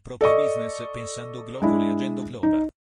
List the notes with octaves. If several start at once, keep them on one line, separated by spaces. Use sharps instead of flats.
A4 D5 D#5 C#6
G#3 D4 E4
D#4